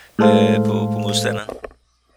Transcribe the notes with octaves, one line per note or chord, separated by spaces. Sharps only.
A2 G#3 A4 C5 F5